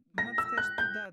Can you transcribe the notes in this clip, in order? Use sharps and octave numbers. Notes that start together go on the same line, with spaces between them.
A#6
E6
F#6
G6